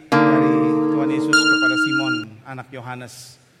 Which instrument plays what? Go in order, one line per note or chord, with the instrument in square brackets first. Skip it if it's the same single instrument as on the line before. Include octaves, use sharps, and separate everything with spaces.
[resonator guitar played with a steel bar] D3 A#3 [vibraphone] D#4
[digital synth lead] F6